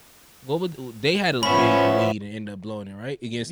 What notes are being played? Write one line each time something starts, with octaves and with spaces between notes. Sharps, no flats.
A2 F3 B3 C#4 E5 B5